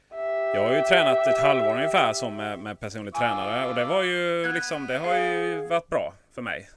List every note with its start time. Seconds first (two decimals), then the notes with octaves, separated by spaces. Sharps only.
0.15 G4 E5
3.15 F4 G#5 D6 E6
4.44 B3 F#6 G#6
5.04 G#4 F5